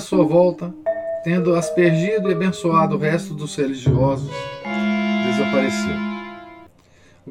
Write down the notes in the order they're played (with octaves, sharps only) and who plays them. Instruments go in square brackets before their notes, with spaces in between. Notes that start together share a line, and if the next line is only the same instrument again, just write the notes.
[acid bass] D#4
[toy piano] E5
A#4
D#5
D#5
G#4
[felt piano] G3
C#2
[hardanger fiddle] B4 C#5
[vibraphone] G#3 [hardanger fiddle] E4 F4